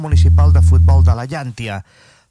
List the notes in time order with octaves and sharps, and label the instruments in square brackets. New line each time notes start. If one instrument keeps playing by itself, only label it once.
[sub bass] E2